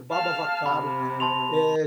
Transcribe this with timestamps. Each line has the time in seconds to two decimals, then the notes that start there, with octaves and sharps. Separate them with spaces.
0.11 F5 A5 F6
0.66 C3 B5
1.20 A5 C6 F7